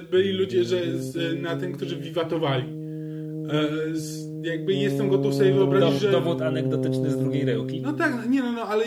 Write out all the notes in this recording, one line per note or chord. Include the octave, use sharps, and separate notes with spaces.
G#2
A#2
C3
C#3
C#3
C#3
D#3
C#3
C3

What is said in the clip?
byli ludzie, że z, na tym, którzy wiwatowali. E, z, jakby jestem gotów sobie wyobrazić, Do, że... Dowód anegdotyczny z drugiej rełki. No tak, nie no, no, ale